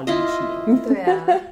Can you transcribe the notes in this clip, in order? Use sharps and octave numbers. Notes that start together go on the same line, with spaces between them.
E4 F4 D#5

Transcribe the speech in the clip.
离题哦，对啊，